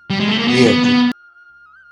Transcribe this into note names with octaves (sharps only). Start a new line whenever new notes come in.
G3
G#3
A3
A#3
B3
B3
B3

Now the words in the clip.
हे अर्जुन